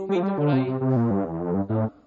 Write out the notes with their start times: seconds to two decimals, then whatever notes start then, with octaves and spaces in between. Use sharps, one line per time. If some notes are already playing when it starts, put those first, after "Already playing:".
0.09 G3
0.16 F3
0.23 G3
0.38 D3
0.53 C3
0.67 C3
0.81 C3
0.96 A#2
1.11 G2
1.24 E2
1.40 F2
1.54 G2
1.69 A2